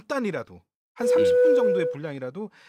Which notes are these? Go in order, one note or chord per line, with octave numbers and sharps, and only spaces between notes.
B4